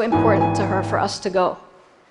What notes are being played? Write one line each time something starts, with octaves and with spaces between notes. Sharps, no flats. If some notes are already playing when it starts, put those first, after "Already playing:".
G#1 G#2 E3 B3 E4 G#5
G#5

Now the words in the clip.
important to her for us to go.